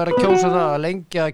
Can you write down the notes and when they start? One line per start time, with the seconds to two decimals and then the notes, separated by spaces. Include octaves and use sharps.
0.11 B4
0.17 B3
0.23 G4
0.30 F#4